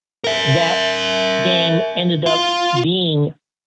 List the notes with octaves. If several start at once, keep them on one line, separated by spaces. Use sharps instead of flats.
A#4 E5
F4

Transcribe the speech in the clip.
That game ended up being